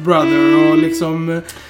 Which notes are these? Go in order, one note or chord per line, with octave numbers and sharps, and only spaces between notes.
E4